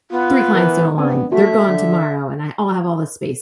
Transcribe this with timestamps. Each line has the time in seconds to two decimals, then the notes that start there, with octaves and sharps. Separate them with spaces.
0.11 B3 F4
0.55 E3 A#4
0.98 B3 C4 D4 G#5
1.32 A3 F#4 E5
1.68 D3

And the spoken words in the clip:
three clients don't align, they're gone tomorrow and I all have all this space.